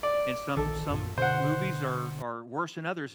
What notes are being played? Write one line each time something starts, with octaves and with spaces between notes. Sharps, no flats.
D5
A#1 D#3 A4
F#2 A#2
B2 D3 C5 F#5